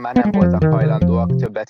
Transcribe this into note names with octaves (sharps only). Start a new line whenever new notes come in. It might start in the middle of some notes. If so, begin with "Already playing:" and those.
B3
G#3
G3
F2 F3
D#3
C3
D#3
F2 F3
C3